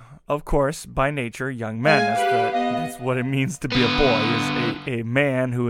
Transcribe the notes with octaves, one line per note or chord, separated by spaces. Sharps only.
G#3 F5 G#5
G4 B4
B3 D#5
D3 B3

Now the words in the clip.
of course, by nature, young men. That's the that's what it means to be a boy is a, a man who